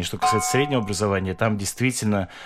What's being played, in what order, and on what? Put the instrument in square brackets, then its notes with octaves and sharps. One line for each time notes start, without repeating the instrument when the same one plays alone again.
[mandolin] A#4 F#5 C6 D#6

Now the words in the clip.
И что касается среднего образования, там действительно